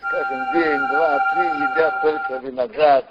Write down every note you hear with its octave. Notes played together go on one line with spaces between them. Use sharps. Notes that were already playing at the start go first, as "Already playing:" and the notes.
G5 F6